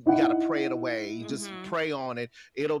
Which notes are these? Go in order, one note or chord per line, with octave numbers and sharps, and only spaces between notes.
D#4 E4 E5 F#5